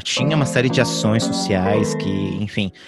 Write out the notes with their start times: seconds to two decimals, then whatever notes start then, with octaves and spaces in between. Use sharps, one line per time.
0.17 E3 G#3 B3 C5 D5
0.69 E3 A3 C#4
1.22 F#3 A#3 C#4
1.66 A#4
1.75 D#3 G#3 B3 A4 B4